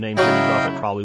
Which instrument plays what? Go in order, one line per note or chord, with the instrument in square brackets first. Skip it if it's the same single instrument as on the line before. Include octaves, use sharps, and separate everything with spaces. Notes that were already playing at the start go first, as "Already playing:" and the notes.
[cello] C#3 E4 [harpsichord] F#3 D#4 F#4 [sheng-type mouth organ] D#5 F5 G5